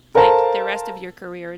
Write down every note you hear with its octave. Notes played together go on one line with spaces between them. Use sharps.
A4 A#4 C5 F5 A5 A#5